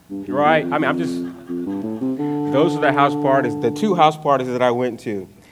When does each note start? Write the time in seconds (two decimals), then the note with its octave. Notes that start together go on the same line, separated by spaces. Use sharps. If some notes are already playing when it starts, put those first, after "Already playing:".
0.10 G2
0.27 G2
0.45 E2
0.62 F2
0.79 F2
1.49 F2
1.66 G2
1.83 A2
2.01 C3
2.19 D3